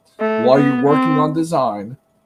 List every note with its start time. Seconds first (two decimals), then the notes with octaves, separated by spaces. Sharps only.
0.20 A3
0.55 B3
0.88 C4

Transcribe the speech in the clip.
while you're working on design,